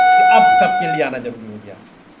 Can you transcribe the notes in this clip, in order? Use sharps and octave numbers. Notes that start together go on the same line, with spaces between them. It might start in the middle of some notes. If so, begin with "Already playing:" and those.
Already playing: F#5